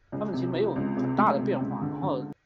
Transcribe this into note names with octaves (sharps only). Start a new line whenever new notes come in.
C#2
C3
F3
C#2
C3
A3
C3
C#2
D3
D3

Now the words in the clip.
他们其实没有很大的变化，然后